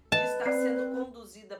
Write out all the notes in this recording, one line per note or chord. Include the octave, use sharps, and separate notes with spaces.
B4 D#5 A5
C4 D5 C7